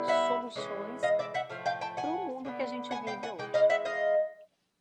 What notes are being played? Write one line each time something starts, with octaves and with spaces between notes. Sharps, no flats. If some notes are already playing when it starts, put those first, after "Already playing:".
Already playing: D3 G3 B3 E4
E5 F#5
A2 E3 G#3 C#4
D#5 F5
D5 E5
E5 F#5
A2 F3 A3 F5
F5 G5
G5 A5
F#5 G#5
D3 G3 B3
F#5 G#5
F5 G5
F#5 G#5
E3 G#3 G5
D#5 F5
E5 F#5
D#5 F5